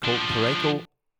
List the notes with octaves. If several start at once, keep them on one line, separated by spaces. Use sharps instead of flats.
F3 D4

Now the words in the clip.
Colton Pareko